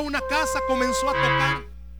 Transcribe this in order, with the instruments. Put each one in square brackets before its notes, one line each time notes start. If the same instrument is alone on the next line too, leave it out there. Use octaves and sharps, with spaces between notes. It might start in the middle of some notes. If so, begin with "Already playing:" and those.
[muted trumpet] C5
[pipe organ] C#3 E4